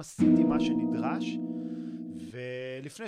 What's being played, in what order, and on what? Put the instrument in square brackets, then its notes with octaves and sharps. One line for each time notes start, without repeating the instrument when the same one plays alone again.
[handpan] F3 A#3 B3 D#4 E4